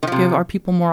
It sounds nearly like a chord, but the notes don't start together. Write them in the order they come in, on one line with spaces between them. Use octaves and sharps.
D#3 F3 C3